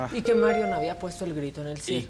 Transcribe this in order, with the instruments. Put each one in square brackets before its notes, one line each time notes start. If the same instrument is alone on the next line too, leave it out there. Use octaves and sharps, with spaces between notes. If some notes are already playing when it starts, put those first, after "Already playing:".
[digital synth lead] A#4
A#4
F5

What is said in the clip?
Y que Marion había puesto el grito en el Y cielo.